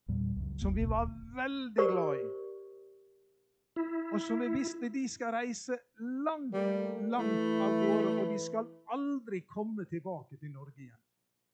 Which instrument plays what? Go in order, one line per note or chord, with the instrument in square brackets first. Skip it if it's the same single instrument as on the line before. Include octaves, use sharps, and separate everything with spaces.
[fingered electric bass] E2 A#2 G3
C#2 F#2
G1 D#2 A#3
D#1 B1 B2
D#1
[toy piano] G4 A#4 C5 D5 C#6
[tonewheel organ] E4
[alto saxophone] G3 [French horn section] A3 A#3 A#4
[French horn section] E3 E4 B4 [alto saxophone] A3